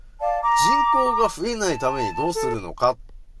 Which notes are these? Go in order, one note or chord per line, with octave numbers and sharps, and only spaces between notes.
D5 F5 A5
A#5 D6
A5
A4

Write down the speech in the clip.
人口が増えないためにどうするのかっ